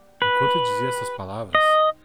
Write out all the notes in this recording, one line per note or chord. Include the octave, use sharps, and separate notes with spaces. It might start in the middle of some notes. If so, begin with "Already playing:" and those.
B4
D#5